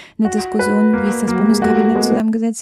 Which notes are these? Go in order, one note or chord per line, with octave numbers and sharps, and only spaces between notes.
F#4
B4
A#3
F#3 A#3
G3
G#3
G3 A3 F#4
G#3 A3 B3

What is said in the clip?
eine Diskussion, wie ist das Bundeskabinett zusammengesetzt?